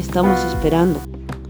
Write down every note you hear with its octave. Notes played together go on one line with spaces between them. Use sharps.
B3 F4 F#4